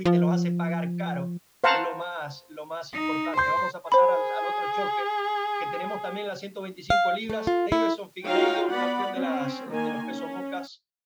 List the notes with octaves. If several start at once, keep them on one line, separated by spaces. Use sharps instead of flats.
F3
C5 F5 F#5 A5 A#5
D#4
C5 C6 G6
G#4 C5 B5
F5
A3
F4
E4
D#4 F4 F#4 C#5 F5 G5
B3 D5 F#5 B5
C4 C#4
D#3 A#3 G#5
C#4